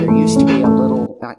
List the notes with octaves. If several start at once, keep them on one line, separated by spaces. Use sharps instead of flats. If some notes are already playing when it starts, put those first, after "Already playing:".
Already playing: E3 G#3
A3
C#4
A3